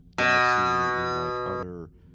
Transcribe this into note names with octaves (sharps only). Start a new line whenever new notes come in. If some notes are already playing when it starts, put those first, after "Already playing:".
B2